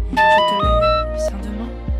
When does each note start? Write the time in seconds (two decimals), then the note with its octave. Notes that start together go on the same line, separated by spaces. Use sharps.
0.16 D#5 A5
0.38 B5
0.60 D#6
0.81 E6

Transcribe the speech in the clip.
Je te laisse un demain,